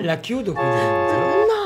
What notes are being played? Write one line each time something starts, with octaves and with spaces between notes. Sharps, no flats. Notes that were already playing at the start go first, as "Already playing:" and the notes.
F4 G#4 C#5 A5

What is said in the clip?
la chiudo qui dentro No.